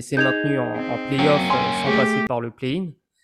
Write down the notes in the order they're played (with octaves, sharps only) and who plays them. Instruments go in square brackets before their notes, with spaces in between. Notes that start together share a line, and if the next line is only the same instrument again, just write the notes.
[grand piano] D#4 G#4 [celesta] G6 G#6 F7
[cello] C4
[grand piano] F#3 [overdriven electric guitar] A#3 C#4 [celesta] G5
[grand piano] G#5 C6
[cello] A3 G4 [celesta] G#4